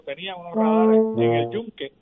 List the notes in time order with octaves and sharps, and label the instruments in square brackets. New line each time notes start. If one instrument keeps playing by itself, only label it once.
[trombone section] A3
A#2